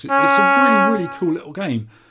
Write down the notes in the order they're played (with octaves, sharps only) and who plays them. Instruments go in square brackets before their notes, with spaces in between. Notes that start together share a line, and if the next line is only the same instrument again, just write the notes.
[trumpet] C#4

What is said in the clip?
it's- it's a really really cool little game,